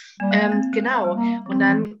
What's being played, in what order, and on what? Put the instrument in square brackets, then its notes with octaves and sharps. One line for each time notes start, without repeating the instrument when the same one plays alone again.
[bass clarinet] G3 [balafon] A#3
[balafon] G#3
A#3
C4
A#3
G#3
A#3
G#3
G3
[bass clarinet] A#3
[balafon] F3 [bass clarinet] C4
[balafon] E3
E3